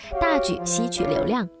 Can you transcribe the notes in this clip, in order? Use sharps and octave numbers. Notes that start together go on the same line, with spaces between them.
F#4 G4 C#5 F5
F3
G3 D4 F4 C#5